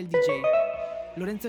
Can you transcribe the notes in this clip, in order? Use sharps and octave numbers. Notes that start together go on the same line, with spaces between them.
B4
C#5
D#5
E5